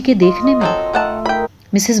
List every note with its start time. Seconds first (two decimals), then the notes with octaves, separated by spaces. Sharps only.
0.22 F4 D#5
0.44 D#5
0.61 F#3 C4 A4
0.93 D#3 A3 F#5 A5
1.26 D#4 A#4 G5 B5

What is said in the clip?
کے دیکھنے میں؟ مسز